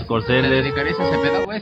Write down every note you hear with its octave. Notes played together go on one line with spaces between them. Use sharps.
A#4
A4
C#4 A#4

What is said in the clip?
¿Te corceles. dedicarías a ese pedo, güey?